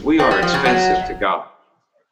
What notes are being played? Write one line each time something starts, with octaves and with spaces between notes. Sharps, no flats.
C4
G3
F3
C#3
F#3